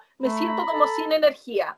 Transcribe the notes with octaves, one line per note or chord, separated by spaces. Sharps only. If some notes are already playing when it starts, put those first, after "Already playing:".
A3 A#5 B5
A4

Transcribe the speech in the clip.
me siento como sin energía.